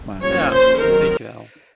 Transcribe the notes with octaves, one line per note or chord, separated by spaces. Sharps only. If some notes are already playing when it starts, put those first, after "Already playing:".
F3 A#3 C#4 C#5
C5
D#3 F#3 C4 A#4